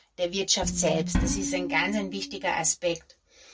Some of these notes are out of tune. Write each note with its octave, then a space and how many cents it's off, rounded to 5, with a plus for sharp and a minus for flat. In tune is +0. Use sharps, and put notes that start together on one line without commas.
F3 +35
C#4 +30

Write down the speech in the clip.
der Wirtschaft selbst. Das ist ein ganz ein wichtiger Aspekt.